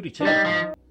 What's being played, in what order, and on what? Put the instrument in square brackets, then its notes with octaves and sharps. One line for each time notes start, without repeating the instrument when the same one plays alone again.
[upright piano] D4
[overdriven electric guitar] G3 [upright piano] D#4
[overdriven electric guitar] F3